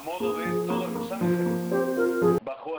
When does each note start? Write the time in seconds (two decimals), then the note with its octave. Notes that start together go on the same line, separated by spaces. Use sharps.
0.20 A#3 G#4
0.45 F3
0.70 A#3
0.95 A#3
1.21 F3
1.46 A#3
1.71 C4 G4
1.97 F4 A#4
2.22 F3 G#4